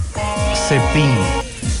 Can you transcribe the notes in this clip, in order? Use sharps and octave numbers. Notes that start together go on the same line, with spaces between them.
G#3 A#4 C#5
C3
C#4
C4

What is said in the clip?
Cepín.